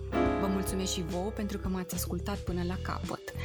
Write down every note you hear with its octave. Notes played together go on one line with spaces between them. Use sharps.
F3 G#3 D4 E4 F4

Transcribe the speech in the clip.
Vă mulțumesc și vouă pentru că m-ați ascultat până la capăt.